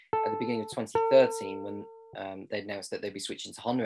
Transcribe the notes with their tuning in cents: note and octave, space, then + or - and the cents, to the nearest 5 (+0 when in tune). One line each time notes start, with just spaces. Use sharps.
A4 +0
A4 +45